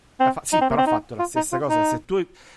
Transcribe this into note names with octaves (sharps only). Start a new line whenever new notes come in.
C4
D#4
C4
A#3
C4
D#4
F4
D#4
F4
D#4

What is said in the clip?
Fa- sì, però ha fatto la stessa cosa. Se tu